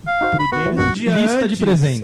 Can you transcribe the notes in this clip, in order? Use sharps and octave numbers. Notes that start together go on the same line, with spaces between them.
F5
D#4 F#4 C5
B5
B3 F#4
E3
A#1 F#2 B2 F#4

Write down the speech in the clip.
Pro Denis. Um dia Lista antes, de presentes.